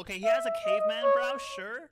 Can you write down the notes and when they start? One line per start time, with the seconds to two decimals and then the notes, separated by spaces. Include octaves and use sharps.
0.24 E5
0.64 D#5
1.03 C#5